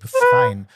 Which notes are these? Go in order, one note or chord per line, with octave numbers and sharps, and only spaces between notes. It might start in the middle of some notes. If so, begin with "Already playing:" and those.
C5
B4